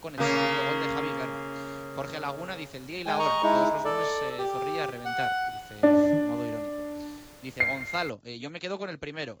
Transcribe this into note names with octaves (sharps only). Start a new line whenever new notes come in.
C#3 A#3
G#3 G5 G#5
D#5 A#5 C#6
G#3 D#4 E4
A4 D5
G4
F#5
D4
C7